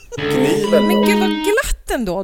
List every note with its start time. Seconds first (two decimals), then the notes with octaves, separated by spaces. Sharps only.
0.18 C#2 D3
0.64 G#3 B5
1.03 D#4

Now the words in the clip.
kniv eller Men något. gud vad glatt ändå.